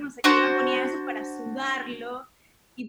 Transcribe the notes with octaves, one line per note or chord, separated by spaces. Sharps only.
D4 F#4 C5